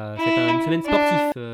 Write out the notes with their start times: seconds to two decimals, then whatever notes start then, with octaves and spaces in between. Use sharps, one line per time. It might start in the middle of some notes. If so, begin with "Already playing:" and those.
0.18 E4
0.86 D4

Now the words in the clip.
c'est une semaine sportive